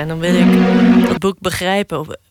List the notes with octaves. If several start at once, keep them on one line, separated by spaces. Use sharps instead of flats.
F#3 A#3 B3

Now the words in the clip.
En dan wil ik dat boek begrijpen.